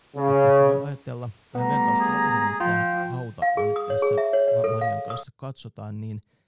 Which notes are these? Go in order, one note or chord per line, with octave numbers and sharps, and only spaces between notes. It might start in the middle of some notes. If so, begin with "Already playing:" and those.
C#3
G3 A3 B3 A#5
G#4
F3 F4 G5
F5
G#4
D#6
C#5
G#4
E5
C#5
C#5
A4
F5
D#6